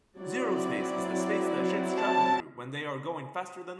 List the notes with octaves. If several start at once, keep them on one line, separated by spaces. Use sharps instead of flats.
F#3 C4 E4 D5
A5